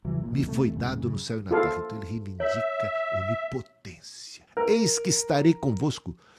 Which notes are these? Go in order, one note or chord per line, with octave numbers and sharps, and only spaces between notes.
E2 C#3 E3 F#3
D#1 A1 A#2
D#1 A2 C3 A3
D1 C2 G#2 C#3
F#2 C#3
F4 A4 F5
C#5 E5
A#4